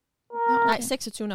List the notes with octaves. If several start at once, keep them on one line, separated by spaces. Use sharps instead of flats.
A#4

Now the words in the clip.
Nå, Okay. Nej, 26.